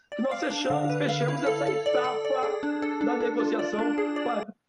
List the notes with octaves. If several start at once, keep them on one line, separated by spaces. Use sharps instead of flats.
D5
F5
D4
D3
B4
F5
E4
A4
A4
D5
A4
D5
G#4
D4
A4
D4
D4
F4
D5
D4
G#4
D5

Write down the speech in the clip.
que nós fechamos, fechemos essa etapa da negociação para